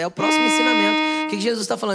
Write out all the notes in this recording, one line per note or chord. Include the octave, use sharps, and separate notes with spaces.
D#4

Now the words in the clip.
É o próximo ensinamento. O que, que Jesus está falando?